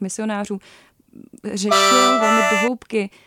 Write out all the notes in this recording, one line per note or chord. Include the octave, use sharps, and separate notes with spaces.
G3 E5 D6
D4